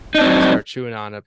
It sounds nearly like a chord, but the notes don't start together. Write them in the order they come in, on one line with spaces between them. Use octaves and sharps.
D#4 D4 C4 F#3